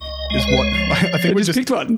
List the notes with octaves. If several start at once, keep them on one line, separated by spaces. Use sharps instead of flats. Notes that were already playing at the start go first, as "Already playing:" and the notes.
Already playing: C#2 D#5
G#3 D#5
C#5
B4
C#5
F3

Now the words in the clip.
is what I think They we're just one.